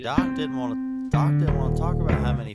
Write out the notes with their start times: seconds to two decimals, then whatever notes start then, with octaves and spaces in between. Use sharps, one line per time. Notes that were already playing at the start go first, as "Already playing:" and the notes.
0.18 C4
1.13 D3
1.47 D#1
2.12 C#2